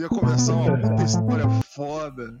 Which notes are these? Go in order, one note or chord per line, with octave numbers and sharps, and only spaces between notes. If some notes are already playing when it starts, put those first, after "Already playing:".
A#3
B2 A3
B3
A3
F3
A2
D#3
F3
B3
A2 C4